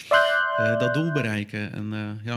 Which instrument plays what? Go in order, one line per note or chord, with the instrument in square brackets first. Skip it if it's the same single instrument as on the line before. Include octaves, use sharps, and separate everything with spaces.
[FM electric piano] D5 E5 C6 F#6 G6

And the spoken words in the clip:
dat doel bereiken. En, ja.